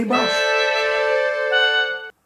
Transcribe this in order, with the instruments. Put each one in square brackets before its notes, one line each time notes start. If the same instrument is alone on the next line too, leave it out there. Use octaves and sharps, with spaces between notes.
[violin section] A4 C5 D5 [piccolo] E5
[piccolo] F#5